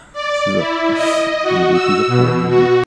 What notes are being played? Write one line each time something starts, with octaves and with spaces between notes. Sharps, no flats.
D5
E4
D#5
F#4
E6
B2
F#4